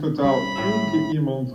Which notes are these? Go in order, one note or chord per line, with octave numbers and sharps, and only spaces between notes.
G3 B3 C#4 B5
A2 A3 E5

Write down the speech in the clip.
totaal één keer iemand